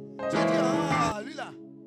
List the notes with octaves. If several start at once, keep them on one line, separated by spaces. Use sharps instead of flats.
C5 D#5
E3 G#3 A#3 E4 C5 C#5
E3
D#1 E2 D4 A5 D6 C7